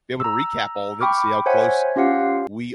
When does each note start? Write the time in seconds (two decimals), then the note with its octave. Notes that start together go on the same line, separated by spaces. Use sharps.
0.20 A#5 E6
1.00 G5 B5 C#6 D6 F6
1.46 C5 C#5 E5 F#5 G#5
1.96 C#4 F4 G4 F5 F#5